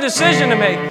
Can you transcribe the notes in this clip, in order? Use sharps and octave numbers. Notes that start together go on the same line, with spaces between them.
D3 F3